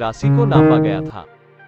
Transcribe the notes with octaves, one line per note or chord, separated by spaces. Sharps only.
C#3
D#3